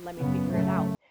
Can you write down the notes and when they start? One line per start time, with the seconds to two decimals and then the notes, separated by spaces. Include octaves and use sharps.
0.19 F#2 C#3 B3
0.51 F#2 C#3 A3